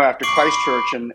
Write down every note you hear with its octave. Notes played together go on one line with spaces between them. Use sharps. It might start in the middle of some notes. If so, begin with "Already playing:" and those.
C#6 D6 C7 D7 F#7
B5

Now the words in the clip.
after Christchurch and,